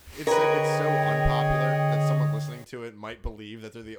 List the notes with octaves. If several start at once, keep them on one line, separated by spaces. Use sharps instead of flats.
D3 G#4 A#4 B4 C#5 D#5 G5